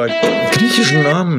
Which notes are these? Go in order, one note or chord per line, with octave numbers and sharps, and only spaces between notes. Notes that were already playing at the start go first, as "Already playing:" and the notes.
E4
E4
F#4